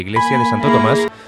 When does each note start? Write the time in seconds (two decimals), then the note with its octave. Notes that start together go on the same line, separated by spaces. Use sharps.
0.16 A#3 G#5 B5
0.61 A#3 E4 G#4 A#5